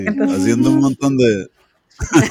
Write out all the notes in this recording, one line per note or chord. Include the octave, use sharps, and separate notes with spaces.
C#4
C#4
D#4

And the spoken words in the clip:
haciendo un montón de,